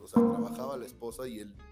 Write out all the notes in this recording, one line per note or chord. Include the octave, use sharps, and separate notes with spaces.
A#3